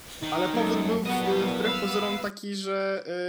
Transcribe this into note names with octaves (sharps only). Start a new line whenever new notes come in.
D#3 D#4
F#2 F#3 G3 A#3 A4
E2 A#2 B3 F#4 D#5
B3 B4 F5 E6